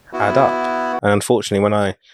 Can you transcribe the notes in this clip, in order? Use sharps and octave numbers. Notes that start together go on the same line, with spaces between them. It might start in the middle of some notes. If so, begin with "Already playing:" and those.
B3 E4 F#4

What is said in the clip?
add up. And unfortunately, when I